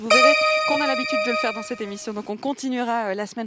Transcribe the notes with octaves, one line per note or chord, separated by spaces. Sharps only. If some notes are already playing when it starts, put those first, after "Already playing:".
D#5 D#6 D7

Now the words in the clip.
Vous verrez qu'on a l'habitude de le faire dans cette émission, donc on continuera euh, la semaine